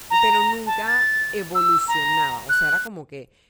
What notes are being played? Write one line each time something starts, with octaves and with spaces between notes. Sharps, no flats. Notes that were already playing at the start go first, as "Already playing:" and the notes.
A#5
A5
A6
E6
A#5
F#6